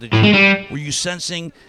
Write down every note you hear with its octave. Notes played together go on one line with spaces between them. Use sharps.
A2
G#3
G3